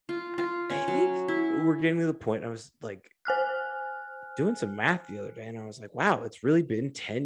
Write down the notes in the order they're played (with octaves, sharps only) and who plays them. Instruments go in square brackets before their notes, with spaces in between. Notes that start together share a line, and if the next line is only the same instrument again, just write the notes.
[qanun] F4
F4
C#4
F#3
E4
[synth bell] C5 G#5 F6 F#6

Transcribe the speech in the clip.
I, I think we're getting to the point. I was like doing some math the other day, and I was like, "Wow, it's really been ten